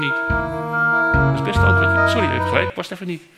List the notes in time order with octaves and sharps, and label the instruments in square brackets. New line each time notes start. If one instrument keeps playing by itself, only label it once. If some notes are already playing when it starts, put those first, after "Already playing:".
Already playing: [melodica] A#4
E4
[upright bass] D#3 [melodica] A#3
[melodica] A#3
A#4
E4
[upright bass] C#3 [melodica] A#3
[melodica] A#3
[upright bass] F#2 [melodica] A#4
[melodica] E4
D#5
D#4
B4